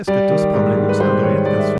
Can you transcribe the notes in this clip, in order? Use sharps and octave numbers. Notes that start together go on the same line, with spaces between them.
G3 D5
D#3
G#2
G#2
B4
G3 C5
D#3 C#5
G#2 D5
E5